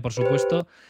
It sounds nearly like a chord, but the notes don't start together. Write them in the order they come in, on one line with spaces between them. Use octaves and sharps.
B4 G4 C5